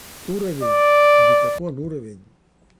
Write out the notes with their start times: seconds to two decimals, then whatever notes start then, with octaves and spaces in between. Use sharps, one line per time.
0.63 D5